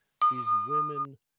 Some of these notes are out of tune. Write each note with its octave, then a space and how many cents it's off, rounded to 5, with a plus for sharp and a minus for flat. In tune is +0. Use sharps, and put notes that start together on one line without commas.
D#6 -30